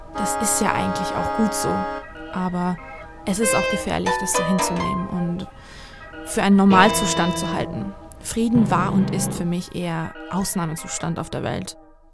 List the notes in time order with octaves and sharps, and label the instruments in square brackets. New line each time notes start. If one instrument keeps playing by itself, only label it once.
[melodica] C#4 D#4 G#4
[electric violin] C5
[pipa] F#4 B4 A5
B3 B4 D5 D#5
A#3 B3 D4 E4
C3 C6
[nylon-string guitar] F2 E3 A#4 [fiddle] E4
[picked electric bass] C3 D#3 F#3 G3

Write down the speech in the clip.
das ist ja eigentlich auch gut so. Aber es ist auch gefährlich, das so hinzunehmen und für einen Normalzustand zu halten. Frieden war und ist für mich eher Ausnahmezustand auf der Welt.